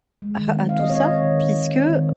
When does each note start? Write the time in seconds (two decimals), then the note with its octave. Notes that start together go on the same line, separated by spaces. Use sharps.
0.22 G#3
0.39 D#3
0.56 C4
0.69 D#3 F5
0.79 D#5
0.90 C4 C#5
1.06 D#3
1.23 D#3
1.39 D#3
1.56 D#3
1.73 C4
1.89 D#3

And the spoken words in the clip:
à, tout ça, puisque